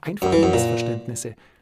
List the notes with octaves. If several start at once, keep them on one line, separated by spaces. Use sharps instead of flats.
F#2
E3
F#2
A#2